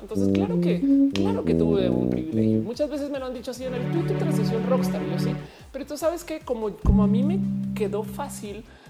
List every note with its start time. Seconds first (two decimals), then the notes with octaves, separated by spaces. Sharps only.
0.16 G2
0.48 F3
0.82 C#4
1.13 G2
1.45 E2
1.78 B1
2.33 A2
3.60 D3 F#3
6.85 C3 G3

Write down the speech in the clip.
Entonces, claro que, claro que tuve un privilegio. Muchas veces me lo han dicho así, Nari, tú y tu transición rockstar y yo sí, pero tú sabes que como, como a mí me quedó fácil